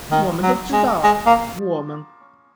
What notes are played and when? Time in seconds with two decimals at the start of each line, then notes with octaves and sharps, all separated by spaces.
0.12 D#3
0.43 F#3
0.73 G#3
1.04 G#3
1.26 A#3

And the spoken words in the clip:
我们都知道我们，